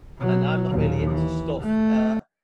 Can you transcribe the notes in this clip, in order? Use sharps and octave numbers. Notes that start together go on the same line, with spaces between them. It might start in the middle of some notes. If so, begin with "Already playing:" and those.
B2 F#3
D#2 A#2
E3
A3